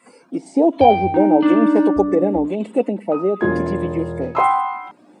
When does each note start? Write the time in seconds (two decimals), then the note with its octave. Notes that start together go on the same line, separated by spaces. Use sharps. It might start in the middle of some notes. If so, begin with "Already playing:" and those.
0.81 F#2 G5
1.14 D#4
1.42 D4
1.96 C2
3.12 D#6
3.41 E1 F4 G#6
4.35 F#5 G5 B5 C6 D#6 E6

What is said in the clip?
E se eu estou ajudando alguém, se eu estou cooperando alguém, o que eu tenho que fazer? Eu tenho que dividir os créditos.